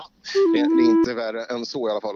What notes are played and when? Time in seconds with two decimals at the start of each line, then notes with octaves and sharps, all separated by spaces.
0.35 G4
0.46 E4
0.57 D4
0.68 E4